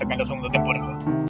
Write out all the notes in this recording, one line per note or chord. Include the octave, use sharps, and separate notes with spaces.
C#2 B2
D2 D3 E5 F#5
C3 D#3